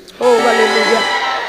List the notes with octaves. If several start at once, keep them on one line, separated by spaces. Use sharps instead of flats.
A4 A#4 G#5
C4 G4 D5 F#5 B6
D5
C4 G4
G5 C6 E6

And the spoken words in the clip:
Oh, aleluia!